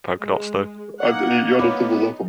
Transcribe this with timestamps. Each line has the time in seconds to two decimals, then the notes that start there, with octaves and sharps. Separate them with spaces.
0.19 G#3
1.01 A#3 D#4 F#5
1.59 B3 D#4 C#5 B5 D6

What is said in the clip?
polka dots though. I, you got to double up on